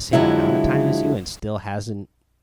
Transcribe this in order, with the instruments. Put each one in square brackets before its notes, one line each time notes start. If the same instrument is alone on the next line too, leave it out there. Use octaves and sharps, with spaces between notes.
[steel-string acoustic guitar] F2 D3 F#3 G#3 E4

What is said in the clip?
same amount of time as you and still hasn't,